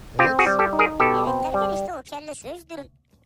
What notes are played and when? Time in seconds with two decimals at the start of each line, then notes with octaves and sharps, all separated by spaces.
0.19 C4 F4 G4
0.39 F#4 G#4
0.46 G3
0.59 G4 A4
0.73 D#4
0.79 G#4 A#4
1.00 B2 G4 A4
1.27 C4
1.54 G3